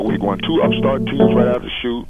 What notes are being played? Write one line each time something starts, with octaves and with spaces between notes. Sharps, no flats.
A#2 F#3 A3
A#2 F#3 A3
A#2 F#3 A3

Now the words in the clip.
Week one. Two upstart teams right out of the chute.